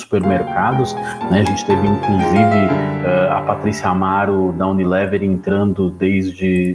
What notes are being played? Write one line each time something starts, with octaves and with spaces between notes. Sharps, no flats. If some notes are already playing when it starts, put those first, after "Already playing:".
D#2 C#3 F#3 A3 F5
G5
E2 B2 G#3 G5
G#5
A#2 G3 A5
G#5
F#2 C#3 F#3 A5
A5
G#5
G#2 F3 G#3 G5
F5
E5
F#2 D3 G3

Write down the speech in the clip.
supermercados. Né? A gente teve, inclusive, uh, a Patrícia Amaro da Unilever entrando desde